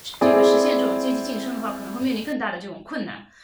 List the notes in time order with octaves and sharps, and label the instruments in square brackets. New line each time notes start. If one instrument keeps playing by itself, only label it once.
[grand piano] C4 E4 G#4 D5